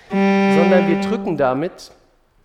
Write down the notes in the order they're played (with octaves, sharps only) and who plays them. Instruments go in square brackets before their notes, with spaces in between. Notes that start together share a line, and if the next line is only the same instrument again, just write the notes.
[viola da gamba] G3